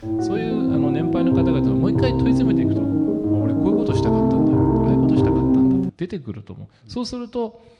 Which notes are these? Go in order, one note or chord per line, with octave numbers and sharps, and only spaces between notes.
A2
F#4
E3
C4
A2
F#4
E3
C4
C2
C4
C3
E3
C2
C4
C3
E3
G#2
C#4
D#3
G#3
G#2
C#4
D#3
G#3
C2
A3
C3
D#3
C2
A3
C3
D#3
C2
C4
C3
F#3